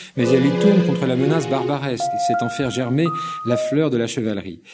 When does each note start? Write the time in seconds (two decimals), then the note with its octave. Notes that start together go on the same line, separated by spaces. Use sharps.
0.14 F3 G#4 B4 C5 D5
1.09 F4 F#4 G#4
2.00 F5
2.34 F6
3.06 D#6
3.52 D#5